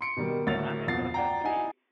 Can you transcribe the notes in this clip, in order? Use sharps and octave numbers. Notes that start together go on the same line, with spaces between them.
C6 C#7 D7
B2 D#3 G3 A#3
D2 A2 A#3 C#5 A6 F7
A#1 F2 B2 B3 A6 C7
D5 F#5 G5 A#5
D#4 E4 F#5 G#5